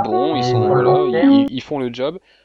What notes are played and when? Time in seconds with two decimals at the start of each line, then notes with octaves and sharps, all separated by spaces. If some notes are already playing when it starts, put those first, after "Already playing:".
0.11 F#4
0.85 F#4
1.22 C#4